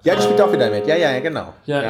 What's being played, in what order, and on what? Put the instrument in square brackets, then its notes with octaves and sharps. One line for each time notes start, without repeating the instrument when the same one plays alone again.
[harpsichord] G#2 D#4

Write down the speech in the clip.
Ja, die spielt auch wieder mit. Ja, ja, ja, genau. Ja, ja.